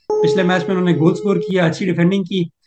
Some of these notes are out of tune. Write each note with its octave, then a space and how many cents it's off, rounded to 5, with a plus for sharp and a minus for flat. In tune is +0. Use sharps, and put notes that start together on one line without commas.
G#4 +40